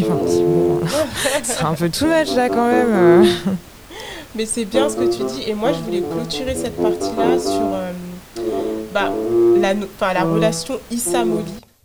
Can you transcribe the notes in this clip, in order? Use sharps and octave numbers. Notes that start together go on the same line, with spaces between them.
A2
G2
F2
E2
G2
G2
A2
A#2
A2
A#2
C3
E3
F3
D3
E3
D3
E2
F2
G2
G2
F2
G2
A#2
A2
G2
A2
G2
A2
A#2
E3
F3
F3
E3